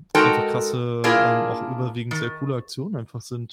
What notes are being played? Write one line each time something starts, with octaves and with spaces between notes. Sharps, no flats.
G#3 D#4 F#4 A4 A#4 G5
A#3 D4 E4 F4 G#4 A#4
D#3